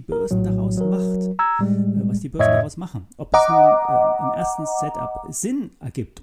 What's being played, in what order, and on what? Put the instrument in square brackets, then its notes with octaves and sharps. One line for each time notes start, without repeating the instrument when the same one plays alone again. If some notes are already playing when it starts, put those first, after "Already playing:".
[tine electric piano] A#4
A#1 A2 F#3
F#3 A#4
A#5 E6 G#6
A2 G3 G#3
F2 A2 C#5 D#5 E5 G#6
[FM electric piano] D#5 F#5 A#5 D6